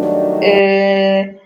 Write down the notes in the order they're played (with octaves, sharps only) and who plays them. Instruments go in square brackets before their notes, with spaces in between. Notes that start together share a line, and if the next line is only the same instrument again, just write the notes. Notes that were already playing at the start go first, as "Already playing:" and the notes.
Already playing: [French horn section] G2 D#3 F#3 A3 D4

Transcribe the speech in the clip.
e,